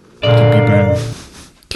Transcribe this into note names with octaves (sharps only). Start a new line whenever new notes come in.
A#2 D3 A#4 D5 F5